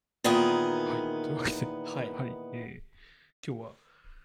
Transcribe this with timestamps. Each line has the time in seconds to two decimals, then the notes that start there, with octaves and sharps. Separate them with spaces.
0.24 A#2 D#3 E3 B3 G#4